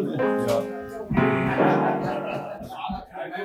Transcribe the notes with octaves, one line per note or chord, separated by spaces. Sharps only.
G#3 C4
C3 F#4 G#4
D3 F3 G3 A#3 C#4 D#4